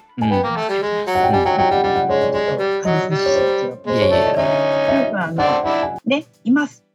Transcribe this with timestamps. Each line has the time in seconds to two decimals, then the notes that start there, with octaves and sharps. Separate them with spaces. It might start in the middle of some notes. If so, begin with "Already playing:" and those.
0.21 G#5
0.31 B3 G5
0.44 A#3
0.57 A3
0.69 G3
0.82 G#3
1.07 F#3
1.15 F#5
1.24 G5
1.33 G3 G#5
1.45 F#3 G5
1.58 F#3 G5
1.71 G3 F#5
1.83 G3 F#5
1.96 F#5
2.09 G#3 C#5
2.22 D5
2.34 G#3 D5
2.59 G3
2.85 F#3 D#5
3.10 G3
3.26 C#5
3.36 C5
3.87 G#3 C5
4.02 C#5
4.12 A3 D5
4.25 D#5
4.37 C#4 D#4 E5
4.88 E5
5.38 C4 D4 F#5
5.64 D4 E4 F#5
5.83 G#5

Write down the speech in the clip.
うんわかります。うんうんうんちょっと話の趣旨が違うかもいしれない。やいやいやいやいやいや。僕はあの、ね、います。